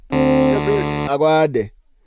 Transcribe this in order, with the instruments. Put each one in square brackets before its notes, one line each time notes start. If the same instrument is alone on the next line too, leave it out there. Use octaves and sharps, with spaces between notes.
[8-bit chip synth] D2 D3 [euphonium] C4